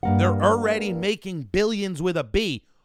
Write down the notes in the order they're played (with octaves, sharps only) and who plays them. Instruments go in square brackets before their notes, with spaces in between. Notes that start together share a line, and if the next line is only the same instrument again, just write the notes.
[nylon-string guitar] G2 A#3 F#5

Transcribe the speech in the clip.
They're already making billions with a B.